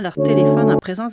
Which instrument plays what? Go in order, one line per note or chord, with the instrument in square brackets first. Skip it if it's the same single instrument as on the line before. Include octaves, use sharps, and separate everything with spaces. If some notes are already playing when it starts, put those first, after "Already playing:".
[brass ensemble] D2 D3 A3 C#4 C#5